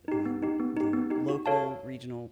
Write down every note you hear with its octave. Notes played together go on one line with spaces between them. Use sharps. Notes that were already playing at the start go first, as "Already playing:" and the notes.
D#4 G4
B3
D#4 G4
B3
D#4 G4
B3
D#4 G4
F#4
A4 C#5 F5 A5